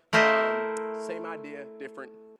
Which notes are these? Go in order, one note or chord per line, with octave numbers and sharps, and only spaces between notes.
A3 E4 A#4 C5 D#5 E5